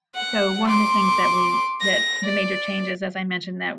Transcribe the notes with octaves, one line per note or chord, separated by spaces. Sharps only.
F#5
C6 D6
A#6
D5